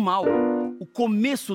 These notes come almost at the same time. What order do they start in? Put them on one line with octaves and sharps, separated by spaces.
D4 A#4 F4 B3